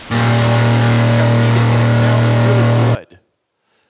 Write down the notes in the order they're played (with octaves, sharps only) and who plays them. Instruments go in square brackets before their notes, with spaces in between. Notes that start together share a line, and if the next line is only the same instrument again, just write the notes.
[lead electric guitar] A#2 G3